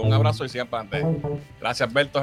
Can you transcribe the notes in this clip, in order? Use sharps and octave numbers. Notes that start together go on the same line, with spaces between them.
A2
D3
E3
D3
D3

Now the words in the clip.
Un abrazo y sigan para adelante. Gracias, Berto.